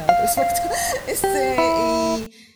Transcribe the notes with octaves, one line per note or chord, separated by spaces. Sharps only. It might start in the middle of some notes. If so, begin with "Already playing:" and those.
F5
F5
G4
E4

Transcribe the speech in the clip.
otro aspecto. Este, y,